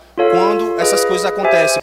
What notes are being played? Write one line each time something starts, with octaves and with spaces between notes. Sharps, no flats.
F4 A4 C#5 F5
G#4 B4 D#5
G4 C5 E5 G#5